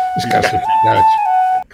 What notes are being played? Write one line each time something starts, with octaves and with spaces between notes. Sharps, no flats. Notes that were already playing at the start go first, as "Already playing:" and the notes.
Already playing: F#5
A5
A5
G#5
F#5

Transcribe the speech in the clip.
scarsa efficacia.